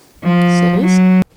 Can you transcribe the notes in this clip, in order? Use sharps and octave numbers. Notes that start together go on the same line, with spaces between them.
F3
F#3